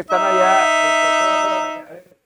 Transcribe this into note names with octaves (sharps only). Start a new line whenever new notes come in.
D#4 E5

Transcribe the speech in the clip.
están allá. pueden ver, a ver,